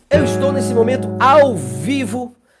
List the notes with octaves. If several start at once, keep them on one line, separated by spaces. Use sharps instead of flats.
G#2 F#3 G#3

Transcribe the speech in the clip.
Eu estou nesse momento ao vivo,